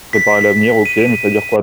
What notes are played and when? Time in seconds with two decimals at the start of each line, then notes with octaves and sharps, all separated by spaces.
0.13 B6
0.85 D#7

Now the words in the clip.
Préparer l'avenir, ok, mais ça veut dire quoi?